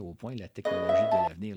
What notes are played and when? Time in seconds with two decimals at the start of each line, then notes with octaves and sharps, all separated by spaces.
0.65 C#4 G#4 B4 D#5
0.89 E5
1.11 A5